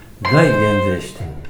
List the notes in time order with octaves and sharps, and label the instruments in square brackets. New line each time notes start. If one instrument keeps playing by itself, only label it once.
[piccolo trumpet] C5 [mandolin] C6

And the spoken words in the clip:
大減税して、うん、